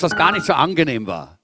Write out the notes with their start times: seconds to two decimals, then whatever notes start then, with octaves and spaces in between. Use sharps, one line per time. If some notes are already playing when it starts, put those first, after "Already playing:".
Already playing: D#3
0.11 G#3 F#6
0.17 F6
0.24 D#6
0.32 F6